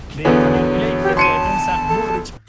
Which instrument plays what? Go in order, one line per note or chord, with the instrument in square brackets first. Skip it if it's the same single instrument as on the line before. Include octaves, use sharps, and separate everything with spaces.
[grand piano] E2 D3 E3 [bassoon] F#3 [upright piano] B3
[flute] G4
[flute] A5 [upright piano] C6 C#7 D#7
[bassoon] A4